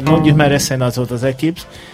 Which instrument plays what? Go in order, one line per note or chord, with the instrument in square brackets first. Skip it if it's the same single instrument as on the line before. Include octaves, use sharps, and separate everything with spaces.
[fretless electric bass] C2 F2 [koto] D#3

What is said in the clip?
Não desmerecendo as outras equipes,